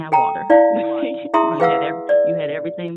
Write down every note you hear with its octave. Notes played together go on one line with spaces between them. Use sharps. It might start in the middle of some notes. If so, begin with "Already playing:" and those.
A4 G5 A#5
E4 D5 F5
E4 G#4 E5 A#5 C6 D#6
G#4 B4 F5 F#5 E6
D5